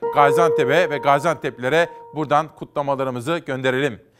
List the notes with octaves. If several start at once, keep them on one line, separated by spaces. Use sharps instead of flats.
A#4 B5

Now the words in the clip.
Gaziantep'e ve Gaziantep'lere buradan kutlamalarımızı gönderelim.